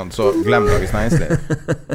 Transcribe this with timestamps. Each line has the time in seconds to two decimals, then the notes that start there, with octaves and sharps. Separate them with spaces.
0.23 G4
0.33 E4
0.44 G#4